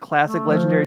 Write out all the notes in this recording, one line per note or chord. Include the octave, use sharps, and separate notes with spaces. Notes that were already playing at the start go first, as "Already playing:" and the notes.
A3
F3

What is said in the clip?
classic legendary